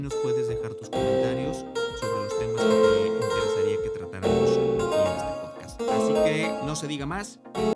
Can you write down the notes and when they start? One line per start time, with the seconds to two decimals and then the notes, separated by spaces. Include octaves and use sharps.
0.11 A4
0.93 C2 C3 F3
1.76 A#4
2.02 C5
2.31 A4
2.58 A2 F3 A3 A#4
2.70 C5
2.83 A#4
3.22 C5
3.30 A#4
3.40 A4
4.23 C2 A#2 F#3 A3
4.80 F4
4.92 D#4
5.06 C#4
5.80 A#3
5.88 A2 A3 C4
6.15 D#4
6.43 C#4
7.55 C#3 F#3 A3